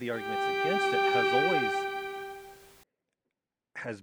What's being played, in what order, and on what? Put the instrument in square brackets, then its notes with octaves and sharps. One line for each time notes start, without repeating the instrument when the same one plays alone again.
[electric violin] G4 G5